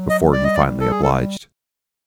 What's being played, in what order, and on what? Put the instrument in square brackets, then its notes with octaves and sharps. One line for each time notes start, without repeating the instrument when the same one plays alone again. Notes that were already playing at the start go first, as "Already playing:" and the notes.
Already playing: [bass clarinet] F#3
[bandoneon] D#5
[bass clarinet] G3 [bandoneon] D5
[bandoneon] D#5
D5
A4
G#4
A4